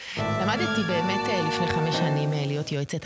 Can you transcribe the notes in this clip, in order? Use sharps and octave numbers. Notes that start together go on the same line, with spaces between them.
G#1 A2 D5 E5
A3 D5 F6 G#6
A#3 F#4 A5
E3 C4 D#4